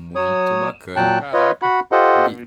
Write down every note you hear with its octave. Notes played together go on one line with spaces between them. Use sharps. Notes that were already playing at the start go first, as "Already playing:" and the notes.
F#3 C#5 D#6
A#2 F#3 G5 A5 F#6
F4 B4 C#5 D#5
F#4 F#5 B5
F4 G4 A4 C5 D#5 F#5